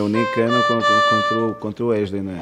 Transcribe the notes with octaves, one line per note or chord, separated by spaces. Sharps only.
C5
D5
D5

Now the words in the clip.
O Nick Cannon con- con- contra o, contra o Wesley, né?